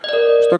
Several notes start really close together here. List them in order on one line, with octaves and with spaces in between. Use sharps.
D#5 D5 A#4